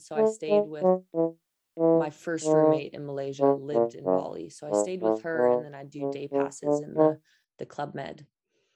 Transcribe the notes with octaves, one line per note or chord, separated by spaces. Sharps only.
A3
G#3
F#3
E3
E3
D#3
C#3
A#2
F#2
G#2
A2
B2
C#3
C#3
D3
D#3